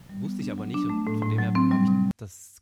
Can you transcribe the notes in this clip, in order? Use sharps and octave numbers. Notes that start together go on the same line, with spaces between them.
G3
B3
D4
F#3
D4
A3
A2
A2
F#3
C4
G3
C3